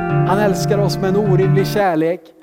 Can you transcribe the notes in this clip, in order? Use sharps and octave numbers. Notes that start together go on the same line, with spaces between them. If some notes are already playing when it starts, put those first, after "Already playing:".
Already playing: F3 A3 F4 G4
D3
A3
F3
D3
D3
A3
F3
D3
D3
A3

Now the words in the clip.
Han älskar oss med en orimlig kärlek